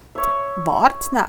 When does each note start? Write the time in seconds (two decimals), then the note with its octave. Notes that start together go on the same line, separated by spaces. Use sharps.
0.15 C#5 E5